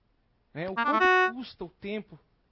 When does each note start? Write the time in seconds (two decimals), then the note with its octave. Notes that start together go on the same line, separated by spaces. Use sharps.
0.77 A#3
0.85 D4
0.93 A3
1.00 F#4